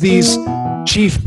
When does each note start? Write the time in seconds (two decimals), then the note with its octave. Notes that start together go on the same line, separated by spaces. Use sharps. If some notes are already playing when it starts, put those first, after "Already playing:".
0.09 A#3
0.28 E4
0.46 B2
0.65 E3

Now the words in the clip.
these chief